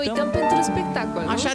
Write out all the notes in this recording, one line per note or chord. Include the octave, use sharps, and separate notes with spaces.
G3 D5
A#3 D#5
A5
D3 G5
F#3
D3
A3
F#2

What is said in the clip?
Ne uităm pentru spectacol, nu? așa